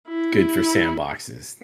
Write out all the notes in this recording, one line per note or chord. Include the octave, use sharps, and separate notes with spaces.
E4